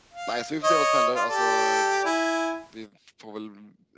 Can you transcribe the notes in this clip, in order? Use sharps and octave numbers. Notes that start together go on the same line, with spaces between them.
F5
C#5 D#5
F4
G4 A4 D5
E4 G#5